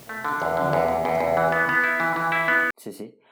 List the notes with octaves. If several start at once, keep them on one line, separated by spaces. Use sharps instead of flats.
A3
D3
E2
D3
E2
E2
E2
E2
E3
B3
B3
E4
E3
E3
E4
B3